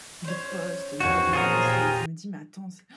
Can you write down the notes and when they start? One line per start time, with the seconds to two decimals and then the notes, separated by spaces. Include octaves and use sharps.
0.24 C#4 C5
1.00 E2 D#3 F3 C4 C#4 F#4
1.33 A#2 F4 G#4 A#4
1.67 G4 G5